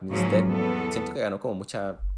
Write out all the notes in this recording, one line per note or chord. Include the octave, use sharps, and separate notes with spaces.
G#2 C#3 F3 F#3 A#3 C#4
E2 B3 A4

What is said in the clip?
Means Dead. Siento que ganó como mucha